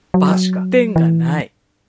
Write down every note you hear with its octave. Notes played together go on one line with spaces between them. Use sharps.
F#3
E3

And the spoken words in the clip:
バ確かッテンがない。